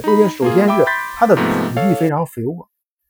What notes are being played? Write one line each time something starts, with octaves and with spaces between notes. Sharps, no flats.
D#4 B5
A#3 F4 G#4
E5 G5 B5 D6
B5 C6 G6 A6 B6
G#2 C3 F3 A3 B3
A4 C#5 F5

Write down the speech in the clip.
这个地方首先是它的土地非常肥沃，